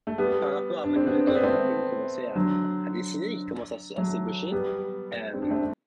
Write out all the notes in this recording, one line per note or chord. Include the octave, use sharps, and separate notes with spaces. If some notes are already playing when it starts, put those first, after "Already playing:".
A3
G3 B3
D4
C4
B3 D4
C4
B3
A3 C4
D3 F#3
F#3 A3
G3 B3
C4
D4
A3 C4